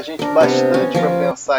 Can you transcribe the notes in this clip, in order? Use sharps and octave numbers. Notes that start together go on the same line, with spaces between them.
D4 A#4
C3 B3
C#4
F3 F4 A#4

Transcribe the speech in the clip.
gente bastante para pensar